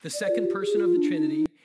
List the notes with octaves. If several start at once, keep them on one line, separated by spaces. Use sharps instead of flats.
D5
F4
G4
G#4
F4
D4
D#4